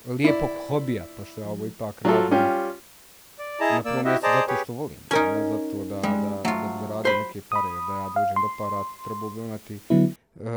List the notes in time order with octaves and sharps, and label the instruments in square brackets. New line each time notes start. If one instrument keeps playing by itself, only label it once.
[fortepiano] E4 D5
F#3 F4 A4
G3 C#4 F4 G4
[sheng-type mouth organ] D5
E4 G#4 D#5 A5 A#5
A#3 D5 E6
E4 F#4 G4 D#5 E5
G#4 C5 D5 D#5 A5 A#5
G4 G#4 B4 C#5
[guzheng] C#4 D#4 [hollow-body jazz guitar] A#4 G#5
[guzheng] G3 [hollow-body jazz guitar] G#3
[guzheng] F#3 F4 [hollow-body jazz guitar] A3
[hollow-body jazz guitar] C5 B5
[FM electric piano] B5 D#6
F5
C6
D3 F#3 B3 E4